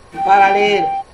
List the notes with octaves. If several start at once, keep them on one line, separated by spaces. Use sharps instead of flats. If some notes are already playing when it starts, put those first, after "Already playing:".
G5